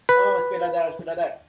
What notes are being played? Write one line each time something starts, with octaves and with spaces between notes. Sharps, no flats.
B4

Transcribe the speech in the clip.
Ja, spela där, spela där.